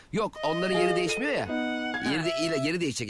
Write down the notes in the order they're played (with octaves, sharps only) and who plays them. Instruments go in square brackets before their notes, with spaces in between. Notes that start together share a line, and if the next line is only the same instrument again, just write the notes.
[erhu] D#5
[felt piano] F4 G#4 F5
A4 D#7
[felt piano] B3 D#4 [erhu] F#5
[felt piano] G#6
[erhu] E5